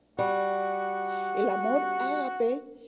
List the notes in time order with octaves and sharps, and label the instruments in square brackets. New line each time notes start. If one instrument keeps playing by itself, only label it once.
[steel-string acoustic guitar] G3 [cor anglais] F#4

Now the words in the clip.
El amor ágape,